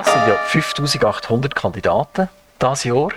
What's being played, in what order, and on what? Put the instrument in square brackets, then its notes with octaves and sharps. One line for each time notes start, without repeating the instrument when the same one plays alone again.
[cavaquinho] G#4 D5 F5 [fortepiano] D#5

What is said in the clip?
Ja, es sind ja 5800 Kandidaten dieses Jahr.